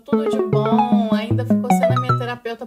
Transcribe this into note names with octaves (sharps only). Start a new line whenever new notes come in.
A3 A4
G#4
A3
F#4
C#3 G#4
A4
A3
G#5
G#3
G#3
A2
G#3
F#3 F#5
E5
B2
D#6
B2 E6